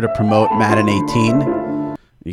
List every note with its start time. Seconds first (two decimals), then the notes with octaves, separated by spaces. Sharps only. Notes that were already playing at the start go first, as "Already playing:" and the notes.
0.06 E5
0.17 F5
0.28 G5
0.39 A5
0.50 A3 B5
0.69 F4 C6
0.88 D3 B5
1.08 D4 B5
1.27 A3 E5
1.47 F4
1.66 D3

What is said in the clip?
to promote Madden 18. You